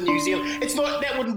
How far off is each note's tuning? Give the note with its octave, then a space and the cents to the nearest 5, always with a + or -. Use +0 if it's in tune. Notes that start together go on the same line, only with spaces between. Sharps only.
D4 +0 C6 +0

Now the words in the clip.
New Zealand. It's not that wouldn't